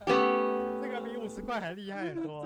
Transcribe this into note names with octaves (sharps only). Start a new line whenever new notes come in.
A3 B3 C#4 G4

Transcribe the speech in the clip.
这个比五十块还厉害很多。